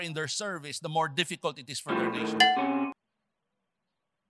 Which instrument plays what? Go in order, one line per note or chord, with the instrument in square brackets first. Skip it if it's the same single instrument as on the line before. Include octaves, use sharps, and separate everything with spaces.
[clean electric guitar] A2 F3 G3
A2 D#3
[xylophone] F#5 A6 F#7
[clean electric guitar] C3 C#4